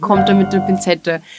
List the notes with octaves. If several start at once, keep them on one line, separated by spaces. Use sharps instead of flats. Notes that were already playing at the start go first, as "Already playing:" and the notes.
G1 G3 F5 F#5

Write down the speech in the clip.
kommt ja. er mit der Pinzette.